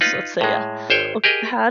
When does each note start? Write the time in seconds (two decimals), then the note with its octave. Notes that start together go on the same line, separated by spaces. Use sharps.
0.01 D#4 F4 B4
0.41 A2 G#3
0.90 G#1 C5 C#5 G5
1.24 G4 G#4 A#4 D#5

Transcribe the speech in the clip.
så att säga. Och här